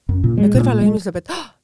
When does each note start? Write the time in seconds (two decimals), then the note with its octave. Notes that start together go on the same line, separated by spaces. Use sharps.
0.09 F#2
0.24 A#2
0.38 G#3
0.55 A#2
0.81 G#3